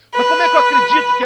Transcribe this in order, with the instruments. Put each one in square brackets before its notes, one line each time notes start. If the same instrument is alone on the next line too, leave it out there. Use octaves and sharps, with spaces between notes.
[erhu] B4